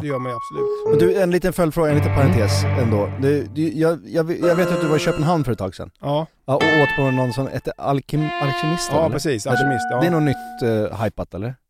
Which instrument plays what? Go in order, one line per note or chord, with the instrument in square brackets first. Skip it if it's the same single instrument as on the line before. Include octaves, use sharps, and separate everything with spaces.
[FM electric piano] C#6
G#4
A4
[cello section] G2 D3 E3
[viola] F3 A#3 [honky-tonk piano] C5 D#5 [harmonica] E5 E6 F6
[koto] A4 [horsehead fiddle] A5
[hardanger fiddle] F4
[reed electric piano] A#3 F#5 F#6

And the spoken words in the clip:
Det gör man ju absolut. Men du, en liten följdfråga, en liten parentes Mm. ändå. Du, du, jag, jag, jag vet ju att du var i Köpenhamn för ett tag sedan. Ja, Ja, och åt på någon som hette Alkem, Alkemisten ja eller? precis. Alkemist. Ja. Det är något nytt uh, hypat eller?